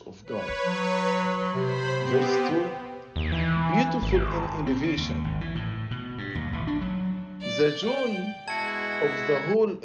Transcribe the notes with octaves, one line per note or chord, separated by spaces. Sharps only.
B4 C#5
F#3
C3 C5 B5
B3 C4 G4
D#2
E3
G#1
C4
C#3
D#2
G#1
E3
A2
B2
G2
D#2
A1
D4
F#3
D5
G5
B2 G#3 E4 F#4 A5 G#6 C#7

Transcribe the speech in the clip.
of God. Verse 2 Beautiful in elevation, the joy of the whole